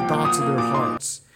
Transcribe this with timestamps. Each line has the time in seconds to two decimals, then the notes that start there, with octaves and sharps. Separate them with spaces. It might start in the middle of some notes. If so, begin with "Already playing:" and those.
Already playing: C2 A#2 F3 G5 D6
0.09 A#3
0.25 F3 D#6
0.41 A#3
0.58 A#2 D6
0.74 D#4 C6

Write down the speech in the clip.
thoughts of their hearts.